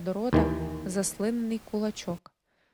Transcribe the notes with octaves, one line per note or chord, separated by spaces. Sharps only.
D#2 D#3 E3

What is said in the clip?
до рота заслинений кулачок.